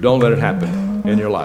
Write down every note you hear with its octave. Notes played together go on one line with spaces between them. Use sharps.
C3
C#3
D#3
G3
F3
G3
G#3
G#3